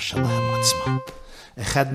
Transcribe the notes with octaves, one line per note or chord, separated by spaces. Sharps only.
C3
A#2 C5
C3